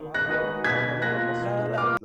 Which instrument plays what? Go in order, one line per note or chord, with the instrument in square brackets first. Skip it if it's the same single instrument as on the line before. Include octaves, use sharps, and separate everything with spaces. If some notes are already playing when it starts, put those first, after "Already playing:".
Already playing: [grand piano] D#3
[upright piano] F#6 A#6
[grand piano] G#3 D#4 F#4 B4
[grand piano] B2 [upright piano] G#6 B6
[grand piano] A#3 F4 [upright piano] F#6 A#6
[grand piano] B2
[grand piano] A#3 F4 [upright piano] D6 F6